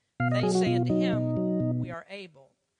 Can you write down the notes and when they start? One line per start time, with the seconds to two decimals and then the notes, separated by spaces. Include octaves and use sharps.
0.20 B2 F5
0.32 D#5
0.43 F#3 G#4
0.55 F#4
0.66 B2 F4
0.90 F#3 D#4
1.13 B2
1.37 F#3
1.60 B2